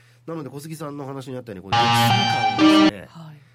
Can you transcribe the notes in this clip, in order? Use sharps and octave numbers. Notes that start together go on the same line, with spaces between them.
A#2
G5
D#4 G4 D5